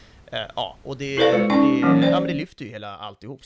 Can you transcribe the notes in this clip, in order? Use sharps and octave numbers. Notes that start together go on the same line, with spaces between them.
E4 A4 B4 C5 D5 F5
G#3 F4
C#4 D#4 D5 G5 C#6
E3 F#3 A#3 C#4
C5 D5 G5